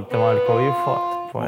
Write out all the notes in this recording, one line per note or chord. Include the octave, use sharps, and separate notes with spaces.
B3
F4